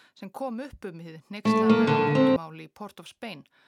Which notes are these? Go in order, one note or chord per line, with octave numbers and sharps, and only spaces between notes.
A3
A#3
D3
C4